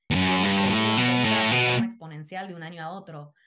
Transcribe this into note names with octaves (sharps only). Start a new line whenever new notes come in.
E2
F#2
G2
B2
A2
B2
A2
B2